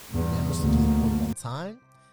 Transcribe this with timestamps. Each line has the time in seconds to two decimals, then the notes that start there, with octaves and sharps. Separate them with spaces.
0.10 E2 G2
0.59 D2 A#3